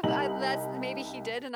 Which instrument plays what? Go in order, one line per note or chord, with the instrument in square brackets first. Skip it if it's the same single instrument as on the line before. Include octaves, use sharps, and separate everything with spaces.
[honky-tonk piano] C2 D#4 F#7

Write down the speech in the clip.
if I, that's maybe he did and